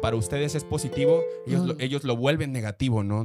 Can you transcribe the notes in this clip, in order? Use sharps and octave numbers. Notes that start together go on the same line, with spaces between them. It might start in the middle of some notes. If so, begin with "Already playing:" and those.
Already playing: F2 A4
F3
F3
F3 A4
B4
F3 A4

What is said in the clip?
para ustedes es positivo, ellos, lo, ellos lo vuelven negativo, ¿no?